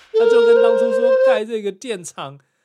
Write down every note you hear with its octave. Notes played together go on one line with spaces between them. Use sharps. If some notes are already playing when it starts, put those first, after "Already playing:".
A4
A#4
C5